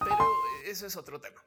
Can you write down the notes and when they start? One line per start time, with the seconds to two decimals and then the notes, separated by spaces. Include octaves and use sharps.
0.01 D#6
0.11 G#5
0.20 C6